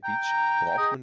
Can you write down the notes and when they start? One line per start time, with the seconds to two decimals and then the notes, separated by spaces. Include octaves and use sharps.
0.04 G5 A#5
0.23 A#5
0.78 G#4 D#5